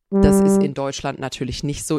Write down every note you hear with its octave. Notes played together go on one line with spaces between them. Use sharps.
G3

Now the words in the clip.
Das ist in Deutschland natürlich nicht so.